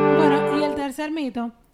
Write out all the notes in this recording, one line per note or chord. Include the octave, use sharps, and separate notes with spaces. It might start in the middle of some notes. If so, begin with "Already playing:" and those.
Already playing: D3 G3 D4